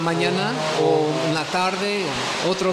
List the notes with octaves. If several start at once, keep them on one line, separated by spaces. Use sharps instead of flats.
C#3
D3
D#3
C#3
C3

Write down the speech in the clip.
mañana o en la tarde otro